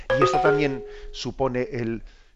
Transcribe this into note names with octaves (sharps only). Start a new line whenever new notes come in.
C5
F#4
F#5
G#4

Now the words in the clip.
Y esto también supone el...